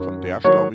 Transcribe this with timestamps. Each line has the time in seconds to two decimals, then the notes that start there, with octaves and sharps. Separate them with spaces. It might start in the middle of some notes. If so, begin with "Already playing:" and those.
Already playing: F#2 D#3 F#3
0.44 D#3 F#3 C#5